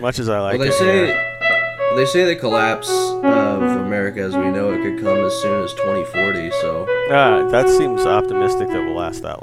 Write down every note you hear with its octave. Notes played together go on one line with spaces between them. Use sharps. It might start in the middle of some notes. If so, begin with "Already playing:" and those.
C#5
E5
E5
C#5
G#4
F#4
C#4
B3
C#4
E4
C#5
C#5
C#5
E5
C#5
B4
F#4
F#4
F#4
F#4
E4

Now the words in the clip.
much as I like well, they it say here. they say the collapse of America as we know it could come as soon as 2040. So Ah, that seems optimistic that will last that